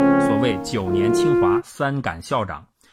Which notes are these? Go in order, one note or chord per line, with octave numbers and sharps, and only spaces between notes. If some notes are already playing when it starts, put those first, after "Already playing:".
Already playing: C#3 F3 A3 C4 C#4
D#3 A#3
D#3 F#3 A3 F4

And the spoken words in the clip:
所谓九年清华三赶校长，